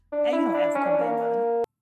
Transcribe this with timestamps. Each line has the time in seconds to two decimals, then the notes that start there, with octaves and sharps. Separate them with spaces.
0.12 D4
0.33 E4
0.54 D4
0.75 C#4
0.85 D4
1.01 A#3